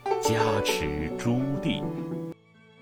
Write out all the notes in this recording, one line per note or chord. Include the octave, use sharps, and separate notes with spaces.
G4
F#4 A4
D4 A4
D4 A4
C#5
F#4 B4
F#3 A4
F#3
B2
F#3
D4
D4
G3
D3
E3
E3
E3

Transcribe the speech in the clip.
加持诸地。